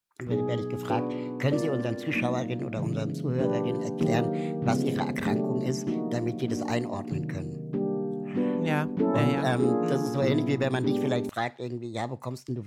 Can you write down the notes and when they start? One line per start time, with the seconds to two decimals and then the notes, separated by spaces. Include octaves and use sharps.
0.27 B2 F#3 B3 D#4 G#4
0.90 B3 D4 F#4 B4
1.52 G#3 C4 F4 A#4 D5
2.14 F#3 A#3 D#4
2.77 C#3 E3 G#3
3.39 F#3 A#3 D4 G4 B4
4.00 D#3 F#3 A#3 D#4 G4
4.62 C#3 F3 G#3 B3
5.24 F#3 A3 D4 G4
5.87 F3 A#3 D#4 F#4
6.48 A#3 D4 F#4
7.10 C3 D#3 F#3
7.73 G3 A#3 D4 G4
8.35 G3 B3 D4 F#4 B4
8.97 F#3 A#3 C#4 E4 A4
9.60 A#3 D4 F4 G#4
10.21 A#2 F#3 B3 E4
10.84 G#3 B3 D4 G4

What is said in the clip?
werde ich gefragt, können Sie unseren Zuschauerinnen oder unseren Zuhörerinnen erklären, was Ihre Erkrankung ist, damit die das einordnen können? Ja. Und ja. Ähm, das mhm. ist so ähnlich, wie wenn man dich vielleicht fragt, irgendwie, ja, wo kommst denn du